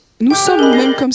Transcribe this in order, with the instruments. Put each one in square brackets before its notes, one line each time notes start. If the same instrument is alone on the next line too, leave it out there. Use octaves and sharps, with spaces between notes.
[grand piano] G4 D6 G6 [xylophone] G5
[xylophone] G#4 F#6 [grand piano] G5 G#5
[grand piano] D4 D#4 G4 [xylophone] A#4 B5
[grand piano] A6 A#6 C7 [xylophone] G7
[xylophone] A#4